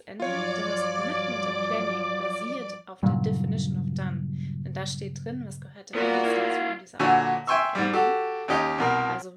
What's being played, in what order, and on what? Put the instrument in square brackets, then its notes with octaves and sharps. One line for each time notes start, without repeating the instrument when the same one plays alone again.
[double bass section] G2 F3 F#3 [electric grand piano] F4 C#5 [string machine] D5 D6
[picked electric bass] G2 A#2 C#3 F#3
[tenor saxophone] A#2 [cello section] A#3 F#4 A#4 [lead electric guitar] B3
[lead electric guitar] E4 F4
[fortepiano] A#2 D3 F#4 C#5 G#5 E6
E5 G5 G#5 C6 C#6 E6
G#2 G3
F#4 G4 A4
D#2 C#4 G4 D#5 A#5
C2 B2 A#4